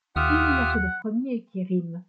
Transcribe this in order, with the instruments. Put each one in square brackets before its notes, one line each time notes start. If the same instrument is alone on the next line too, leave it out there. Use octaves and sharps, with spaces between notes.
[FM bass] D#2 [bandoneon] F4 G4 E5 [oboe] F#5 [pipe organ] D#6 F6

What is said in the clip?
il n'y a que le premier qui rime.